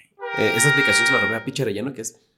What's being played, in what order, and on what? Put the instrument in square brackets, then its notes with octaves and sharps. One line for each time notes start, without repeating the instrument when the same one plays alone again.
[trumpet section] G4 A#4